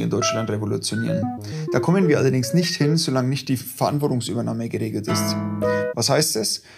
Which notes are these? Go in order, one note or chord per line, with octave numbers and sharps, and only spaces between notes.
E5
F#6
C#5
B3
G#2
D#3
F4
B5
A4
C3
C#5
A#6
A4
G#2 E3 A3
B4 D#5